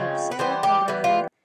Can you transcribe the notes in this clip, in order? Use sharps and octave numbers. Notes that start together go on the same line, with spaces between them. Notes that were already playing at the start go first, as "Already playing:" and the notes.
Already playing: C#3 F3 G#3 C4 C#5
B4
E3 G3 B3 C5
G4
E3 G3 B3
F4